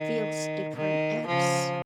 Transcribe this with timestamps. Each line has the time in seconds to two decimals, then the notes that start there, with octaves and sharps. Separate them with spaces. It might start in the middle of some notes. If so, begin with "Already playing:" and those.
Already playing: D#3
0.76 D#3
1.27 C#3 F3